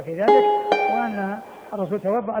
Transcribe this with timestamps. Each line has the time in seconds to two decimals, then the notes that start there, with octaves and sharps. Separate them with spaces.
0.28 G#4
0.72 G5